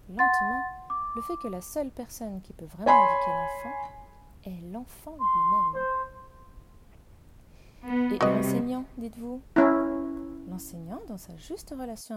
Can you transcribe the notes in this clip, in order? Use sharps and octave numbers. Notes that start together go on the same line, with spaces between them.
F#5 C6 A6
D6
C#5 G#5 B5 C6
C6
C5
B3
C3 G3 F#4 B4 D#5
C#4 E4